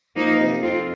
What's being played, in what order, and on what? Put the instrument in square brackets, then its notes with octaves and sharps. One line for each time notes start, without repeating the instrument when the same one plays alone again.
[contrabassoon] F3 [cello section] A#3 D#4
[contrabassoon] C3
[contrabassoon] F2 [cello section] C4 F4